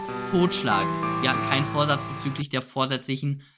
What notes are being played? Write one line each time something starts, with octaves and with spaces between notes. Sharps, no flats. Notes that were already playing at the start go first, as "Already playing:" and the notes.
Already playing: G3 A5
B2
G3
E3 C6
A2 D6
A2 D6